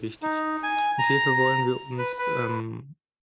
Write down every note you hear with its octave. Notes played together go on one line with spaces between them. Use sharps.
D#4
G#5
A#5
B4
B4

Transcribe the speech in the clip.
wichtig. Und hierfür wollen wir uns ähm,